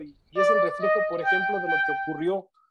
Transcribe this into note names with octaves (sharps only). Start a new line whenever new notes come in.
D5
D#5
G5
G5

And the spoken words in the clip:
Y, y es el reflejo, por ejemplo, de lo que ocurrió